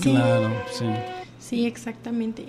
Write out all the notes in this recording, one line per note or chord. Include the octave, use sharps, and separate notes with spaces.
C5
B3
F#4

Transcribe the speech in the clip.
Claro, sí. Sí, exactamente.